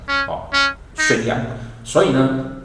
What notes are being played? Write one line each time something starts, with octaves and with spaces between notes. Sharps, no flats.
C#4
C#4
D#4